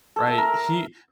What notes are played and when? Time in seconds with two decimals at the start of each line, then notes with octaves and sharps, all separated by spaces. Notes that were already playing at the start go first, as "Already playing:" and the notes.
0.16 A4
0.27 E5
0.38 A#4